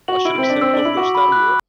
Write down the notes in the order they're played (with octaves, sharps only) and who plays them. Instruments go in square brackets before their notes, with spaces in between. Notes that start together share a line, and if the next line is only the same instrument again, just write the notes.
[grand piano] F#4 [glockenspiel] F#7
[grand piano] E4 [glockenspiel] D7
[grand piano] C4
[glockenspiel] B6
[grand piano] D4
[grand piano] C4 [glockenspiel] E6
[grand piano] D4
[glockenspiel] F#7
[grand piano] E4
[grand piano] F#4 [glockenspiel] D6
[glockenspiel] B5
F#6